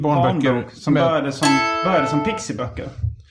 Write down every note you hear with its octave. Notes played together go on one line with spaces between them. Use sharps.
E4 A4